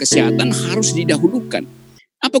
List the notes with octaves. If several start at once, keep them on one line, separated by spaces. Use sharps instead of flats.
C3 A3 E4 F#4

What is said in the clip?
kesehatan harus didahulukan. Apa